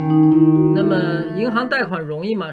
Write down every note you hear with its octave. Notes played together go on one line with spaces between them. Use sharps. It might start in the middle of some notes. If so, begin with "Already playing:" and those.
Already playing: D#3 C#4
D#4
D#4
D#3 E4
F#4
A3 E4
A3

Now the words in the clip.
那么银行贷款容易吗？